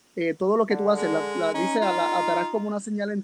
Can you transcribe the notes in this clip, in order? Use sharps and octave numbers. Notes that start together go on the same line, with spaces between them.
D3
G#3
C#4 D#4
F4